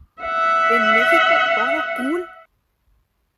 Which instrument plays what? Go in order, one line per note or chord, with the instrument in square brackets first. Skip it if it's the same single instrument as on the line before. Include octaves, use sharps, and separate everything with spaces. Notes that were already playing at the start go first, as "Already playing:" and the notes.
[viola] E5 F#5